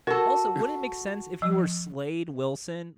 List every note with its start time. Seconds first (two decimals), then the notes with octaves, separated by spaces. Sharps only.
0.07 F#4 A4 A#4
1.42 F3